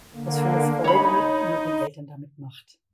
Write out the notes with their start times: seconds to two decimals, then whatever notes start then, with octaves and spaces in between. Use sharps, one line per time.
0.14 D3 A#3
0.84 D#4 C#5 B5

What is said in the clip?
was für eine Freude man den Eltern damit macht.